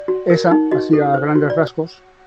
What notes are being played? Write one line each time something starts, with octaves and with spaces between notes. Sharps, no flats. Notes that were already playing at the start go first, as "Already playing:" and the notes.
Already playing: D5
F#4
A#4
D#4
F#4 D#5
A4
C5
F#4
D5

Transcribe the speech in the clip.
Esa, así a grandes rasgos,